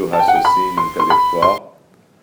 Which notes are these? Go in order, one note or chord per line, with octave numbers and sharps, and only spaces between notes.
A5
G5
F#5
G5
B5
C6
C6
B5
C6